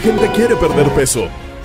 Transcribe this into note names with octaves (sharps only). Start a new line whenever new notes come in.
F#4 G4
B4
C#3 F#3